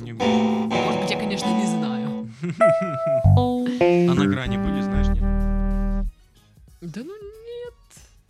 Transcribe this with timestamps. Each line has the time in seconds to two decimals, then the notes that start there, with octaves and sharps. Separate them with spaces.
0.20 D2 C3 A#3 B3
0.71 E2 A#2 D#3 E3 F#3
1.42 A2 B3
2.61 E5
3.24 G1
3.37 B3
3.81 F3
4.17 G2
4.45 A1 G3
4.66 C4 D4
4.94 D#1
5.20 G3